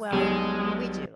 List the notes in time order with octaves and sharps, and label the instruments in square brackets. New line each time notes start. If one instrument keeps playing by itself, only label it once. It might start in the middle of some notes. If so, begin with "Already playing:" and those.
[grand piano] B1 B2 G3 [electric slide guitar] G#3